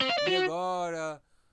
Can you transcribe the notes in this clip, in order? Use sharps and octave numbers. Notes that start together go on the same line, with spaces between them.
C4
F5
D5
F#4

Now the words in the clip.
E agora